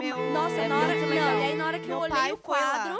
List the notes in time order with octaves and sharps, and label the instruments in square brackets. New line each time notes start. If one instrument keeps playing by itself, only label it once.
[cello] E3 A4